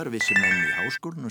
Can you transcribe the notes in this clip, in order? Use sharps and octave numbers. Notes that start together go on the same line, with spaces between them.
B6
E7
A6
C#7
G6